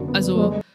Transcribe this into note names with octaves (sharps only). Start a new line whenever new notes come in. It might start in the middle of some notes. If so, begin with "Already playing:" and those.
Already playing: F#2 D3 A#3
B3
G3
A3
G3 G#3